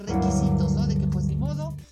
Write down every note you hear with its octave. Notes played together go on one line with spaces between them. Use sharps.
D2 G2 F#3 A#3 E4 F#5